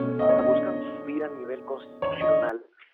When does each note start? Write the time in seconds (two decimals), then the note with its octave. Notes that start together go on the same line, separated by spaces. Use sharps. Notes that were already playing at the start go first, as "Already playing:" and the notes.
Already playing: B2 A3 C#4
0.19 D#5
0.29 C#5
0.38 D#5
2.02 C#5
2.21 D#5